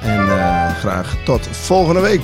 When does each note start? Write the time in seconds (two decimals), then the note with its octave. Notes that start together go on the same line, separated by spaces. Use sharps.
0.07 F5
0.18 D5
0.28 C5
0.39 G5